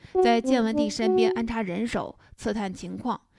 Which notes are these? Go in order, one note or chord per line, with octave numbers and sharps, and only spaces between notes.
F#4
C4
D4
F#4